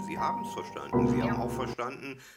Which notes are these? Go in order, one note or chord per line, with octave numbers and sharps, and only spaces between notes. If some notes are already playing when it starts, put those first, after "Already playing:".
Already playing: G3 A#5
A#5
C#2 B2 A#3 B5